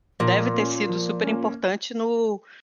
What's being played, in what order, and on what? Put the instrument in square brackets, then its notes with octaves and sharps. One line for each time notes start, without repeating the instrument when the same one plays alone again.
[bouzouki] A#2 [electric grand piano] F3
[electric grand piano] A#3
C#4
F3
A#3 C#4